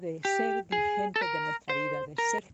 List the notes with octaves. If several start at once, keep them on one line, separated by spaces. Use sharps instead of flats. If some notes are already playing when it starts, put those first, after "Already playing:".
G4
G#4
A4
A#4
C5
A#4